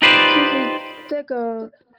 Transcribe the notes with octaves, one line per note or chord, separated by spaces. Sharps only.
D#4 F4 G4 B4 C5 D5